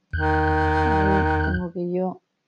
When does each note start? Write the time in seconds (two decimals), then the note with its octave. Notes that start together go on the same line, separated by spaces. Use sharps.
0.13 E2 D#3 F#6 G6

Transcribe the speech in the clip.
ahí tengo que yo